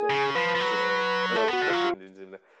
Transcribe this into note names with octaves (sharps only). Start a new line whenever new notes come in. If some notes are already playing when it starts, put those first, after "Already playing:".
Already playing: G#4
C#3
F3 B4
F3
F#3
A3 A4
B3
F#4
D3
F#3 F4